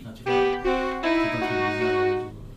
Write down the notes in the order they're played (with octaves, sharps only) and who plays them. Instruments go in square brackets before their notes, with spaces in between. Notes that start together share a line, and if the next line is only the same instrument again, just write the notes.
[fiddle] B3 [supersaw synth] G4
[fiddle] C4 [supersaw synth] F#4
[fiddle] D#4 [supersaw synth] E4
[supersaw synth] F#4
F#4